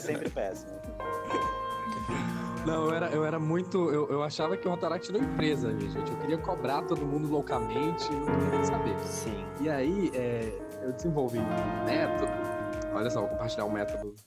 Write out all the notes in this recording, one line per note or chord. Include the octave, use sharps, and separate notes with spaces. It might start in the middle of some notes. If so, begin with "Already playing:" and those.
Already playing: A#2
D#4
C5
A#4
C5
A#2 F3
A#4
A#4
F2 D#3
A4
A#4
A4
F#4
F4
F#4
A4
A4
A4
F#2 C#3 F3 A#4
A4
D#4
A2 F3 D#4
F4
D#4
F4
D#4
F4
D#4
F4
D#4
D#4
D#4
D#4